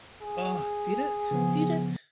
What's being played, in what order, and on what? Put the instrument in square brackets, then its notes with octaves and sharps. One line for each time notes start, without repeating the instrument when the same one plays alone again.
[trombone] G#4
[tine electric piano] C#3 F3 B3